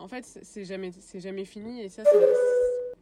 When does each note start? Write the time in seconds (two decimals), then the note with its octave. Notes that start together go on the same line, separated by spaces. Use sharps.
2.05 D5
2.13 G#4
2.20 C5
2.28 B4